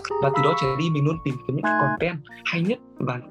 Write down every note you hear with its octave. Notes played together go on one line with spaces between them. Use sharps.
G4 G#4 A#5
F5 B5 E6 B6
C#6
A3 D#4 G#5 C6 F#6 G#6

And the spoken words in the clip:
Và từ đó trở đi mình luôn tìm kiếm những cái content hay nhất và